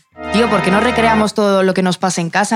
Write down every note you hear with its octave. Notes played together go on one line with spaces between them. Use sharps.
D#2 B3 D#4 A4 D#5 F5